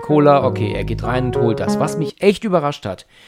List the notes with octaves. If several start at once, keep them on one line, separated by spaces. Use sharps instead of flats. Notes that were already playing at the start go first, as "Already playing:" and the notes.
Already playing: A#4
F#3
G#2
G#1
F#4
C#3
G#3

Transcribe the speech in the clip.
Cola, okay, er geht rein und holt das. Was mich echt überrascht hat,